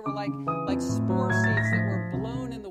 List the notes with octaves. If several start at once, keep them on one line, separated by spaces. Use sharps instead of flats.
C#3 D6
C#3
E3 D#6
F2
A2
F#3
A2 G#6
A6
A2
A#6
B6
F3 A#6
F3
C2
C2